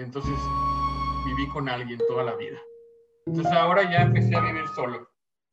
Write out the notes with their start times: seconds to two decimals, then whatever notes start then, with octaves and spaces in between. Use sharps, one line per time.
0.24 B1 C#3 C#4 C#6
2.00 A#4
3.27 E3
3.45 F5
3.97 D#1
4.35 D#6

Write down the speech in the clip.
entonces viví con alguien toda la vida. Entonces ahora ya empecé a vivir solo